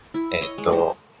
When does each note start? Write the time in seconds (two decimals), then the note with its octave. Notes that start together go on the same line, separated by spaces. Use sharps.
0.14 E4
0.41 C#5 D#5
0.58 G#3
0.72 G4 C5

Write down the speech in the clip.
えーっと、